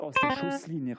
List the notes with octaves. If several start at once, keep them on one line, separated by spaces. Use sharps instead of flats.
C5
D4
C4
C#4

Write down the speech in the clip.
aus der Schusslinie